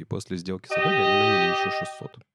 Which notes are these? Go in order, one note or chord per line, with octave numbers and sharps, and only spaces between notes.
G4 D#5